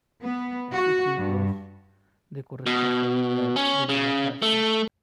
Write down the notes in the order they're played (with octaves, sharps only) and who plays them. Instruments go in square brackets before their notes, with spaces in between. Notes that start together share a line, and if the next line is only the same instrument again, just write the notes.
[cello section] B3
F#4
G2
[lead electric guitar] B2
C#4
C#3
A3